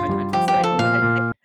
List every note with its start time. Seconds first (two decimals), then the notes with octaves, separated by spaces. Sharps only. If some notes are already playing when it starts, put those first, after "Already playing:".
Already playing: G2 F4
0.09 G3
0.33 F3 G4
0.48 G4
0.56 F3
0.64 A4
0.78 A#2 F5
1.02 A#2